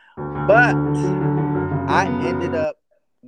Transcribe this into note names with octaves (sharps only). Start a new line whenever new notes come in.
D2
D2
D3
D2
D3
F#3
D3
D3
F#2
C#3
F#3
B3
F#2
B3